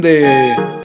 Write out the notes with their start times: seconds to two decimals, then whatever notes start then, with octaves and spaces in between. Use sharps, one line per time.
0.23 D#3 F#3 A#3 D#4 G#4 G#5
0.57 D#3 F#3 A#3 D#4 G#4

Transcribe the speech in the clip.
de